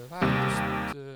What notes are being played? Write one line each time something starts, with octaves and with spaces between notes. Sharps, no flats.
D#2 C3 G3